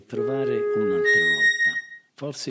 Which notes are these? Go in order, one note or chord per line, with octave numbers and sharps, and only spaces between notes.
G#4
A#6